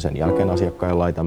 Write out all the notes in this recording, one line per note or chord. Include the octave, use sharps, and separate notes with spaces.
E3 G#3 C#4 F#4 B4
E3
F3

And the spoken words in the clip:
sen jälkeen asiakkaan laitan